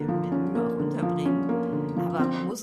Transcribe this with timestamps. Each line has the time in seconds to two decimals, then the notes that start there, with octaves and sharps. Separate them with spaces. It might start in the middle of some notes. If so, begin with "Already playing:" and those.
Already playing: D3 A#3
0.08 F3
0.32 C#4
0.55 A#3
0.79 D3
1.02 F3
1.25 C#4
1.49 A#3
1.73 D3
1.96 F3
2.19 C4